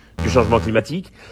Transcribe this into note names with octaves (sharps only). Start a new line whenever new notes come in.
E2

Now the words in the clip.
du changement climatique,